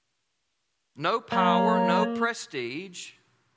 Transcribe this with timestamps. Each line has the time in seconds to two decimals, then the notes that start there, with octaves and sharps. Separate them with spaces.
1.32 F#3 A#3 C#5 A#5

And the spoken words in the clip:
No power, no prestige,